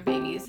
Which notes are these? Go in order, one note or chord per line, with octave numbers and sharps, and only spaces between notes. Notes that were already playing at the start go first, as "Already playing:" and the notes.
C4 G4